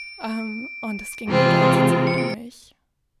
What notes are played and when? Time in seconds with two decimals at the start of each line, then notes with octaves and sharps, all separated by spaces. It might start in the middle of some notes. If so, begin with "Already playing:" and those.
Already playing: D7
1.27 C3 E3 G#3 C4 F4
2.07 C#7
2.18 D7